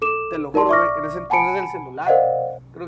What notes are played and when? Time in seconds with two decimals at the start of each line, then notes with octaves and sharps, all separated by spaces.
0.02 A4 D6 E7
0.54 D#4 A#4 D5 A5 C6
0.69 D5 E5 C#6 D6 F6 A#6
1.30 F#5 G#5 A5 B5 C#7 D7
2.07 A#4 C5 D5 D#5 F5 F#5